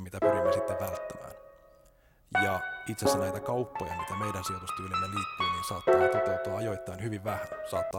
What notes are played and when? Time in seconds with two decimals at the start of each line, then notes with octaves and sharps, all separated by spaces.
0.22 E4 G#4 C5 E5
0.45 C#5
0.69 D#5
0.93 D#5
2.35 F#5
3.05 C#4 G#4 C#5
3.75 A5
3.91 A5
3.99 C6
4.12 C#6
4.23 D#6
4.46 E6
4.69 D#6
4.94 E6
5.16 D#6
5.40 C#6
5.87 F#4 A4 C5 E5
6.01 F#5
6.15 E5
7.28 D#5
7.52 D#5
7.76 E5